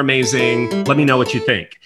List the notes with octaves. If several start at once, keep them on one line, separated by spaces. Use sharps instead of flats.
A4
E4
G3
C3
C#5
A4